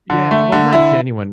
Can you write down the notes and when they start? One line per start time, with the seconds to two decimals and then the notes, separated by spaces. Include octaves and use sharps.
0.10 D3
0.31 A3
0.52 D3
0.73 E4